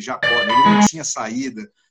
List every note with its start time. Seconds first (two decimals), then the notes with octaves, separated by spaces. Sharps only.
0.24 D5
0.50 B5
0.66 G#3